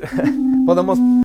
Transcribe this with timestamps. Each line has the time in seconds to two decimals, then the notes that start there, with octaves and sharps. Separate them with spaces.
0.12 C4
0.23 D4
0.32 C4
0.93 B3